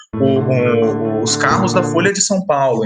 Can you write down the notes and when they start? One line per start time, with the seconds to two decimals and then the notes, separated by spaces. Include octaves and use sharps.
0.13 A2 A3
0.36 D3
0.59 A3
0.82 D3
1.05 A3
1.27 D3
1.51 A#2 D3
1.74 D3